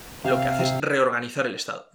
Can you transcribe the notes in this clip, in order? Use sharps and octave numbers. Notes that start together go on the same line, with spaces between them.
C3 F5
C3